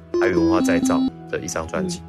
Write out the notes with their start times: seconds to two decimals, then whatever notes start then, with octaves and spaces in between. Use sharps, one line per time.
0.14 F4
0.33 F4
0.37 E4
0.60 C4
0.83 C4